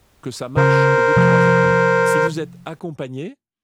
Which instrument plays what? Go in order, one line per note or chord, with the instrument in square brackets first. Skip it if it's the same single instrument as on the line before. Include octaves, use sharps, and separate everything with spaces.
[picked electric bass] C#3 [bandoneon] A#4 C5
[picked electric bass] C3 F3